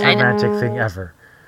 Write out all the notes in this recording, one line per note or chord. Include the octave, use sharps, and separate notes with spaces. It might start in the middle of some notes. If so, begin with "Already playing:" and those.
Already playing: G#3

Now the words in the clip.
cute. Romantic thing ever.